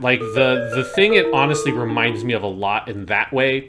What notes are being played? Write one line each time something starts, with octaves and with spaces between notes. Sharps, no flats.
A4
C#5
D5
B4
E5
A#4
E4
C#6
A4
D#4
D4
F4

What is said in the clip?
Like the the thing it honestly reminds me of a lot in that way.